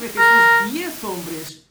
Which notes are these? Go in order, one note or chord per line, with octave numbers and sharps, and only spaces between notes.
A#4